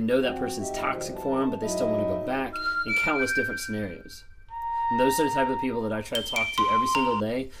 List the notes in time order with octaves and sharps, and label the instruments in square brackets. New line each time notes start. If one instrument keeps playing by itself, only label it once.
[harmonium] F3 C4 F#4
F2 G#2 D#4 G4 E5
B2 D#3 F3 G3
F#2 A5
G#2 F#3 D#4 E4 D#5 E5
[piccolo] F6
D7
G6
[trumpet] A#5
[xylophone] G7
D7
C6
A#5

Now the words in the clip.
know that person's toxic for them, but they still want to go back in countless different scenarios. And those are the type of people that I try to talk to every single day